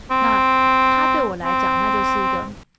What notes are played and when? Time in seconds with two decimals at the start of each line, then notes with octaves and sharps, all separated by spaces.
0.11 C4
1.43 C4